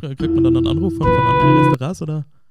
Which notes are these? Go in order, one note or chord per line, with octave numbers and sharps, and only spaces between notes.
F2 E4
A#2 D3 B4
C#3 E3 D#4 F4